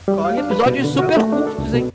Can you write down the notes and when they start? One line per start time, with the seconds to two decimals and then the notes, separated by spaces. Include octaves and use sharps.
0.08 G3
0.25 F5
0.38 D4
0.51 B4
0.66 B2
0.84 D3
0.99 F#4
1.17 A3
1.32 D4
1.47 A4
1.58 C#2
1.74 B2